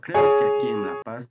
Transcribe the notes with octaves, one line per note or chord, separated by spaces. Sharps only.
G#4 C#5 G#5